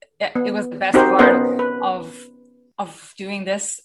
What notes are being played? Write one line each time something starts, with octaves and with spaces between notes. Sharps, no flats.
B3
C4 D#4 F#4 G4 A#4 C5
B3 C#4 A#4 C5 D#5 F#5
B4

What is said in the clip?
it was the best part of of doing this.